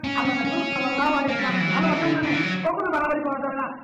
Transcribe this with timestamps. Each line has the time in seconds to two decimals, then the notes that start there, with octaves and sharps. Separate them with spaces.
0.04 C#4
0.25 C#4
0.45 C#4
1.28 A#3
1.39 G3
1.49 F#3
1.60 E3
1.71 F#3
1.82 F#3
1.91 E3
2.02 D3
2.23 D3
2.34 E3
2.43 F#3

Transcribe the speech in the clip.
আল্লাহ রসুল সাল্লাহ আলী ইসলামের ভালোবাসেন মানে কখনো বাড়াবাড়ি করা যাবে না।